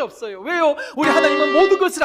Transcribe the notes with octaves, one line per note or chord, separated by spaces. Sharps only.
C#4 G4 A#4